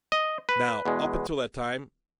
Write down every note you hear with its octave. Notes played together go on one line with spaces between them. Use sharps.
D#5
B4
E2 B2 G#3